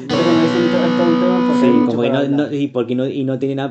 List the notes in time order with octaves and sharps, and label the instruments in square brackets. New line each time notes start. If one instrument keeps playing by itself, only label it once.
[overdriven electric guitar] B3 C#5